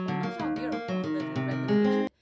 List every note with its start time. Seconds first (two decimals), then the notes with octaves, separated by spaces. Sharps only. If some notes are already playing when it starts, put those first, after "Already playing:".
Already playing: F#3
0.08 D3
0.23 A#3
0.39 D#2
0.56 D#2
0.72 A#3
0.88 F#3
1.04 D#3
1.20 C3
1.36 C3
1.51 D#3
1.68 G#3
1.84 C4